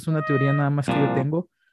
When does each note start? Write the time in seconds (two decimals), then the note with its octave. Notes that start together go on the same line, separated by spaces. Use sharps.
0.11 D#5
0.88 C2 A#2 F3 D4